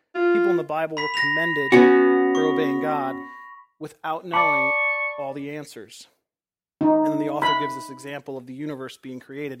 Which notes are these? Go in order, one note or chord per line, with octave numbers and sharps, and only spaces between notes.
F4
B5 B6
A#6 F7
B3 C#4 F#4
C#6
D5 A5 B5 C#6 D6
D#4
B5